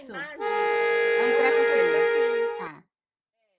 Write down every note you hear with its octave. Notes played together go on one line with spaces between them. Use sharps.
G#4 A#4